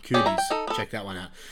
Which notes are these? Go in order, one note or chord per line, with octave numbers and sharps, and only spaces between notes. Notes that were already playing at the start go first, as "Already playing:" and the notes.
C#4 G4 G#4 D5
E4 E5 A#5
G5
D#4 A4
B3 A4